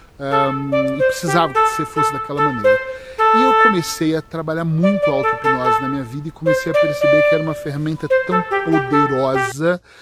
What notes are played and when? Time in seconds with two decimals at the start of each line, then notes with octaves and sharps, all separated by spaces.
0.31 A4
0.72 D5
0.99 C5
1.27 G4
1.55 A4
1.96 A4
2.37 A4
2.64 C5
3.18 A4
4.83 D5
5.02 D5
5.23 A4
5.44 A4
5.64 A4
6.46 C5
6.74 D5
7.01 D5
8.10 C5
8.31 A4
8.51 G4
8.72 G4
8.92 A4
9.34 G4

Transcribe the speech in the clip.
um, e precisava que você fosse daquela maneira. E eu comecei a trabalhar muito auto-hipnose na minha vida e comecei a perceber que era uma ferramenta tão poderosa